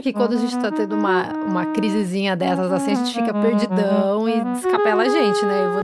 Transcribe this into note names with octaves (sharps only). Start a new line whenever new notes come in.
G#3
B3
B3
D#4
D#4
F#4
D#4
C#4
C#4
C#4
B3
A#3
G#3
G#3
F#3
G#3
A#3
B3
F#4
G#4
F#4
G#4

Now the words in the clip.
que quando a gente tá tendo uma, uma crisezinha dessas assim, a gente fica perdidão e descapela a gente, né? Eu vou